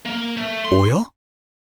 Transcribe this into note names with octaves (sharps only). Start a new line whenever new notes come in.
A#3
A3
C6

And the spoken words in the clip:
おや？